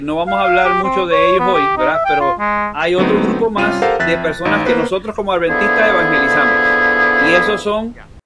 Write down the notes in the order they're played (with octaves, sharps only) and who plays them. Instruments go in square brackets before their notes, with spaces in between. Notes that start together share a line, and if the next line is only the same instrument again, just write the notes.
[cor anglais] F5
F5
G4
C4
C#5
B3
G4
D#4
E5
G5
F4
G#3
[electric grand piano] D3 F#3 A3 B3 C4 D#4
C3 G3 C#4 F4 F6 D#7
G4 A4 A#4 C5 F5 F#5
F2 E5 F#6 A6 B6
A1 D#4 F5
A#3 B3 B4 C5
[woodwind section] D3 E3 F3 B3 E4 G#4